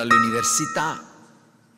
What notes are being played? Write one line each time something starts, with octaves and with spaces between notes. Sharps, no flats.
D#6 E6 A#6